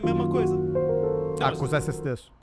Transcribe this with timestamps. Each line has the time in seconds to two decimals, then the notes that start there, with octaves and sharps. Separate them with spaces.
0.03 F#2 D#3 F#3 A#3 F4
0.34 F#4
0.75 C5
0.89 A#4
1.03 A4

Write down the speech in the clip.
a mesma coisa. Não, Ah, com os SSDs.